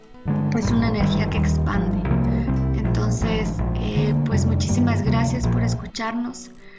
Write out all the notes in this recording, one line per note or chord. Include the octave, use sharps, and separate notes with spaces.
G2 D3 G#3
A#1 G#2 G3
G1 G2 D#3 G3
D#2 D#3 G3
G#1 G2 F3
C2 C3 F3 A#3
C2 C3 G3 C4
A#1 A#2 F3
G#1 G#2 F3
A#1 G#2 F3
D2 D3 G3 A#3
F2 C3 G3
G2 D#3 G3 A#3
D2 C3 F3 A#3
A#1 A#2 F3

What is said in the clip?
es una energía que expande. Entonces, eh, pues muchísimas gracias por escucharnos.